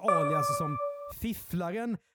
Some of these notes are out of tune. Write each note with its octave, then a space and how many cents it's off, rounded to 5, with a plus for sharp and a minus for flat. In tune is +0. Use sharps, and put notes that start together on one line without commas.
D5 -35 D6 +0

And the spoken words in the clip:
alias som Fifflaren,